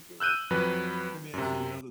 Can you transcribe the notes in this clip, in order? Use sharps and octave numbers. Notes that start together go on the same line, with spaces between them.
E6 F#6 G6 D#7
F2 F#3 B4
F#2 C3